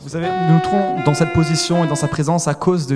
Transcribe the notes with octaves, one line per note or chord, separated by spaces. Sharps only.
F#4
F4
E4